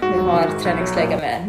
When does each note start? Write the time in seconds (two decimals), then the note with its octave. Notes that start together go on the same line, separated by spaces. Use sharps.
0.02 G#2 F#4
0.18 F#3
0.34 D#3
0.49 G#2
0.65 B1
0.81 F#3
0.96 A#2